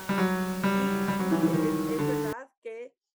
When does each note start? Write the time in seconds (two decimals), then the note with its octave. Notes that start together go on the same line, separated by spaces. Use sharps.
0.09 G3
0.18 F#3
0.63 G3
1.08 G3
1.19 F#3
1.31 E3
1.42 E3
1.53 D#3
1.99 D3